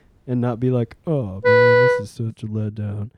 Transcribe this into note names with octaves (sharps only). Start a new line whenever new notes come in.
B4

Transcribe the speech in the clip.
and not be like, oh man, this is such a letdown.